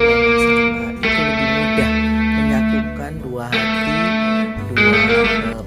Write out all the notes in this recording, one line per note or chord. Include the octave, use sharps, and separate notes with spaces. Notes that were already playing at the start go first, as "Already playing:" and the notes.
Already playing: A#3
A3
A3
G#3
A3
A#3
A3